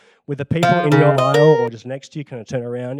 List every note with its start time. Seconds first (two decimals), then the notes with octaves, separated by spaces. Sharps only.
0.63 F3
0.92 C#3
1.18 D#5
1.34 A#4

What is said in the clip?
with the people in your aisle or just next to you, kind of turn around